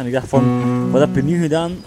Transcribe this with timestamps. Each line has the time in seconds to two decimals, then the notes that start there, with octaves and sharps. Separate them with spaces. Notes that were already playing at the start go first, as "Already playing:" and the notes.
0.34 B2
0.80 F#3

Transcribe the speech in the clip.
En ik dacht van, wat heb je nu gedaan?